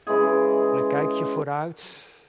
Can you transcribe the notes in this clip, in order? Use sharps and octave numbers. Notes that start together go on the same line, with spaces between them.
C#3 E3 G#3 G#4